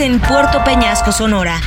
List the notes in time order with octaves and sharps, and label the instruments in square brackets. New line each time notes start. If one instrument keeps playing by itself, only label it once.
[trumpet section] G3 A3 A#3 F5 A5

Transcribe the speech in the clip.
en Puerto Peñasco, Sonora.